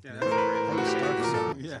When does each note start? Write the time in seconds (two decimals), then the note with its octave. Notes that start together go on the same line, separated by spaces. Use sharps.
0.21 A2 E3 C5
0.31 A#4
0.38 B4
0.55 A#4
0.71 A2 E3
0.78 F#4
0.87 G4
1.03 F#4
1.20 A#2 F3 A#4
1.34 A4